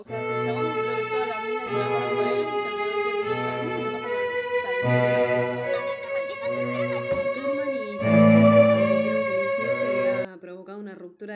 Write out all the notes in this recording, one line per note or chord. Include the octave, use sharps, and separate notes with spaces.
B2 A4
B2 G#4
G#4
B2 A4
A4
B4
B2
C#5
C#5
B2
A2 E3 D5
C#5
B2